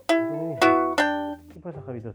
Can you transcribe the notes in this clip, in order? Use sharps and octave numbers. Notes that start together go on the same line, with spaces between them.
E4
B3 E4 F#4
D4 G5